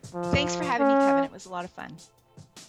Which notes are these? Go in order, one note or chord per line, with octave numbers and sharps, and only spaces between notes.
F3
C#4